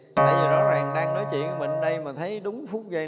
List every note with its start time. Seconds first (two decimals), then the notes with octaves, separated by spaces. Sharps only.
0.17 C#3 D#5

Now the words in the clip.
tại vì rõ ràng đang nói chuyện với mình đây mà thấy đúng phút giây